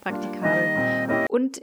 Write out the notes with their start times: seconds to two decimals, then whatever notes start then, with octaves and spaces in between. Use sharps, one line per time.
0.09 G3 A#3 D4 F4
0.42 D#3 G3 A#3 D#4 D#5
0.76 A#2 G3 C4
1.08 A#3 C#4 E4 G4 D#5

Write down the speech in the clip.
praktikabel. Und